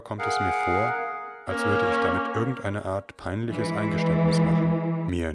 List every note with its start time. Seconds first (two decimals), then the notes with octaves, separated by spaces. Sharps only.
0.19 G#4 A#4 F5 F#5
1.48 A#3 C#4
3.46 E3 G#3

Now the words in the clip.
kommt es mir vor, als würde ich damit irgendeine Art peinliches Eingeständnis machen, mir